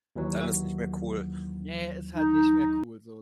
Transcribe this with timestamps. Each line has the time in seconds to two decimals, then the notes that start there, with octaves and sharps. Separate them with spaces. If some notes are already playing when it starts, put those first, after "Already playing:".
0.16 D#2 E3 F#3
2.16 D#4